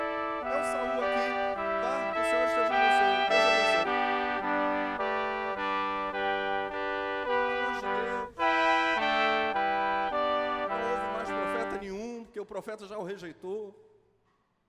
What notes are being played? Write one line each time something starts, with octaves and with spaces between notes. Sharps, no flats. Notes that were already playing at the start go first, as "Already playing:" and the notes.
Already playing: E4 A4 D5
B3 G4 E5
B3 G4 D5 G5
G3 E4 G4 E5
E4 A4 E5
B3 G4 E5 G5
G3 D4 A4 E5 G5
B3 D4 G4
G3 B3 D4
A3 G4 B4 D5
G3 D4 B4 D5
G3 D4 G4 B4 G5
D4 G4 B4
B3 G4 B4
G3 B3 G4 B4
E4 B4 E5 G5
A3 D4 A4 E5 G5
G3 E4 B4 G5
B3 D4 G4 D5
G3 E4 B4 E5 G5
G3 D4 G4